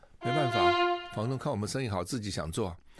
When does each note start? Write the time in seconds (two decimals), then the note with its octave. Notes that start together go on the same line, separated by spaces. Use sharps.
0.23 F4
0.51 F4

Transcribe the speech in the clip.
没办法，房东看我们生意好，自己想做，